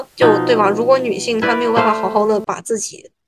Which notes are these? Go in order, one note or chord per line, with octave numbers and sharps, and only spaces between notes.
B2 F3 D#4
E4 B4 D5
A3 C5 F5